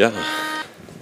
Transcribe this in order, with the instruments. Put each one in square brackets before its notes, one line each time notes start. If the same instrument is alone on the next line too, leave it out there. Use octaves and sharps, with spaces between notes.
[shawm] D#4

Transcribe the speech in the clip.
Ja.